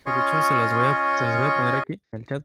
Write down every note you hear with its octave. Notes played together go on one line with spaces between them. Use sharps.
C#4 F4 C#5 D#5 C6 C#6